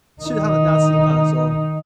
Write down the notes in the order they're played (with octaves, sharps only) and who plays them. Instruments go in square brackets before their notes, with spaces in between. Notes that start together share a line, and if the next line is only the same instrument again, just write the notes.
[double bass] D#3 D#4